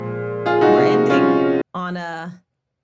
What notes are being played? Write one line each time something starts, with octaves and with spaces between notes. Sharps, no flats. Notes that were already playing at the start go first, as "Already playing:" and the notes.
Already playing: A#2 F3 G#3
F4 G#4
D#4 F#4
C3 F3 G#3
C#4 F4